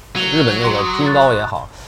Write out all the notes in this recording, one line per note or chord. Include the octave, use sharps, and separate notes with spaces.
F#3 D#7 F7 G7
A#5 C6
D#6
C#6 F#6 A6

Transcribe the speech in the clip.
日本那个军刀也好，